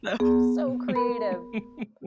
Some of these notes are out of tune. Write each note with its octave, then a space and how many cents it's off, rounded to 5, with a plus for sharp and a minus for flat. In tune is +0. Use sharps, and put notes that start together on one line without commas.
B3 +0 G#4 +5
A#4 +5 B5 +0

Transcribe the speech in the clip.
though. so creative.